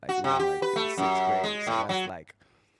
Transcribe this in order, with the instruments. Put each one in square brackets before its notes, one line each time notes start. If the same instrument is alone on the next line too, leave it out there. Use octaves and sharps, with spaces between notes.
[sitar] F#4
C3
G4
B4
A3
F#2
G#3
A2
F#3